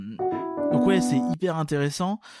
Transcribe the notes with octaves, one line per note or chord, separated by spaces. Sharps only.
F#4
E4
D4
B3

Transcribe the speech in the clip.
Euh, donc ouais c'est hyper intéressant